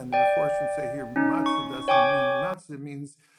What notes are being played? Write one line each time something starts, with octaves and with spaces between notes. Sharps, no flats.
D5 G5
C#4 D#4
C#6
C#5 G5 G#5 C#6 D6